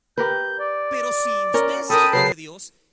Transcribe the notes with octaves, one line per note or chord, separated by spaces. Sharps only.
G4 A#4 B4 G6
D5
C#4 A#4
A4 A#4 G5 A5 B5 D#6
C#3 F#3 B4 C7